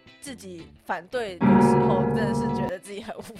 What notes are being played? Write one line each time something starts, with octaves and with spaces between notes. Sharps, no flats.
D2 A#2 C#3 G3 A#3 C#4